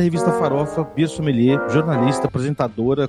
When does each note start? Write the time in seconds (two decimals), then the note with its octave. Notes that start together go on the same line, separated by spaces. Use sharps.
0.14 F#3 A#3
0.48 D3 D#3 G#3
0.96 C2
1.47 A#3 C4 D4 F4 A#4 B4
1.90 C3 E3 F#3 C4 E4 G#4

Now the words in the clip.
revista Farofa, Bia Sommelier, jornalista, apresentadora,